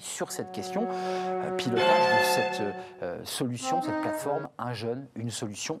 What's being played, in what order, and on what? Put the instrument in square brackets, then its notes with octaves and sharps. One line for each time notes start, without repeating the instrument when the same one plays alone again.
[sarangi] F#3
[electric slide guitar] F#4 C5 [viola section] A5
[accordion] C4
D#4
C#3